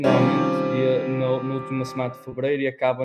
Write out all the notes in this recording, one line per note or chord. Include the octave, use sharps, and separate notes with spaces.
C3 D#3 F3 G3 C#4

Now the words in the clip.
normalmente, dia, no, na última semana de fevereiro e acaba